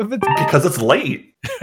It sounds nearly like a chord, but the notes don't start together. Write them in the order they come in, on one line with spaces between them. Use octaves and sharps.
G4 A5 A#5 D#5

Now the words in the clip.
If it's because it's late.